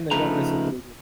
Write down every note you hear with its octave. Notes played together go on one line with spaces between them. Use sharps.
C#3 F3 A3 D#4 B4 A#5